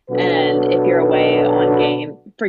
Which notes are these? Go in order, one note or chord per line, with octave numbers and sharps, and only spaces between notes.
B2 F#3 D4 F#4 A4 B4